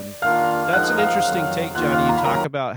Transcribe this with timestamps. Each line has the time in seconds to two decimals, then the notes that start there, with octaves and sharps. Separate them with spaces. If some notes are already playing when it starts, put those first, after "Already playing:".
Already playing: D5
0.22 D#3 A#3 D4 F4 A#4 F5 F6
0.73 F3 G#3 D#4 A#4 F#5 F#6
0.98 F5 F6
1.24 F2 D#3 F#3
1.75 D#2 D#3 A#3 F4 F#5 F#6
1.92 F5 F6
2.09 A#5
2.18 B5
2.25 D#3 F#3 A#3 A#4 A#5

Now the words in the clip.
and. That's an interesting take, Johnny. You talk about